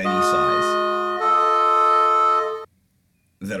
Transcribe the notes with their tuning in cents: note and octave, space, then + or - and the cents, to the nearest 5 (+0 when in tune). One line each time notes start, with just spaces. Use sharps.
G#3 +0 F#4 -45 D#5 +0
F4 +0 A4 +0 D#5 +0